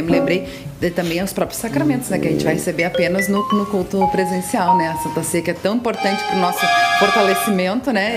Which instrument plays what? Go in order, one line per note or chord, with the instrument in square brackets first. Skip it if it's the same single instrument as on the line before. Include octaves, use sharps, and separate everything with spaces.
[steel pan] F3 C4 C#4
[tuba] C#3
D2
[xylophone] C#7
C5
B6
C6
C#6
[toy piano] G#5
A#5
[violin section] G#4 G5
F5 G5 D6 D#6 G#6